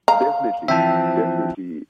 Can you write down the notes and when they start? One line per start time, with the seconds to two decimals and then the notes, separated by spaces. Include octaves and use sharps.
0.08 F5 A#5
0.68 E3 F3 C4 E5 G5 A5